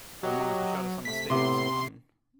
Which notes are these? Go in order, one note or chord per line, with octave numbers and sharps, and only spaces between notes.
F#3 G4 D#5
C3 A3 B6
A2 C3 B3 E5 C6 D6